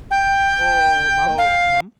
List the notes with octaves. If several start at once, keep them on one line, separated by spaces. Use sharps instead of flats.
G5
F5